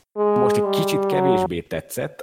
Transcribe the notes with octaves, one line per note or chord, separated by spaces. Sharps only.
G#3
G3
F#3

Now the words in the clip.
most egy kicsit kevésbé tetszett.